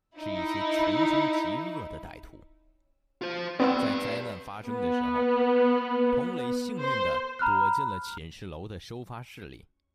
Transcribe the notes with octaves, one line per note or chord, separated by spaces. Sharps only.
D#4 E4
F4 C5
B3 C4 B4 D5 E6
B3
C5
A#5 B5 F6 F#6